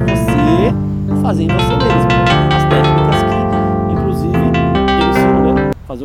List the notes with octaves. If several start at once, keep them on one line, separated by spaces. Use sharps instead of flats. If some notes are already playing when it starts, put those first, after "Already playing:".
Already playing: C2 A#2 F3 A3
E4
C2 A#2 F3 A3 F4
F4
E4
D4
G2 D3 G3
G2 D3 G3
C2 A#2 F3 F4
A4
A#4
C5
C2 A#2 F3 F4
F4
F4
D2 D3 F3 A3 G4
G4
D2 D3 F3 A3 A4
A4
A#4
G2 F3 A3 G4
F4
G2 F3 A3 G4
E2 C3 E3 A3
E2 C3 E3 A3 F4
F4
C2 C3 G3 G4
G4
A#4
C2 C3 G3 C4
D3 G3